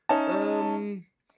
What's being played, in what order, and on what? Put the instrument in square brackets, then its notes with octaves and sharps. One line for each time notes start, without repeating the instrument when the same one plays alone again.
[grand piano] C#4 D#4 E5 A5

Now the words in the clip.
Ähm,